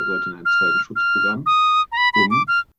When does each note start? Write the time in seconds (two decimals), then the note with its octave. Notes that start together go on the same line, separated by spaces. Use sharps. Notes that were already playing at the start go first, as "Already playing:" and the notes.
Already playing: F6
0.45 F6
0.96 F6
1.46 D#6
1.92 A#5
1.97 B5
2.13 B5
2.31 D6
2.48 F6